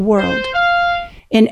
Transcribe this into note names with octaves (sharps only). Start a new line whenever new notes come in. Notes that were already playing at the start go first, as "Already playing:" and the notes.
C5
F5